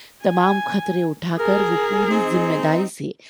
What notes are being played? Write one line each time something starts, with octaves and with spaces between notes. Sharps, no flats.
G#5
G#4 A#4
C4 D#4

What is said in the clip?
तमाम खतरे उठाकर वो पूरी ज़िम्मेदारी से